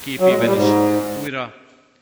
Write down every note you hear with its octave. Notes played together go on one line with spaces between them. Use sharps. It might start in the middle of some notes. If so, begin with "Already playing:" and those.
F#3
G#3
A#2
G3
G#2